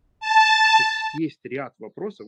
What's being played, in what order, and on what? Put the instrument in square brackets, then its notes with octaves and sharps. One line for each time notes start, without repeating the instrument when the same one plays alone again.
[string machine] A5